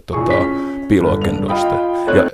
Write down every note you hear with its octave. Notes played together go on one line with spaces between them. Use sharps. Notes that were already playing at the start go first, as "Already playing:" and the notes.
A#1 A2 G#4 C#6
C#4 B6
G1
G2 F7
F4 D#5 G5 B5 D#6
A3 C4 D#4 C#5 F#6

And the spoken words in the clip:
tota, piiloagendoista. Ja